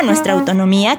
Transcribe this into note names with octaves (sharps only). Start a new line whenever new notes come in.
D#4
C#4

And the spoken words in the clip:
nuestra autonomía